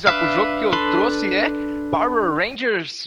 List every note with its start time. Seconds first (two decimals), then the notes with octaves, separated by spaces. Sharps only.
0.07 D4 B4 E5 F5
0.73 D4 A4 B4 B5 C6